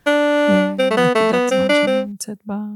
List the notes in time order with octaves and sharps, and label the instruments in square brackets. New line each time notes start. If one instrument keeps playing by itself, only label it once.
[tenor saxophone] D4
C4
A3
B3
A3
B3
C4
D4
C4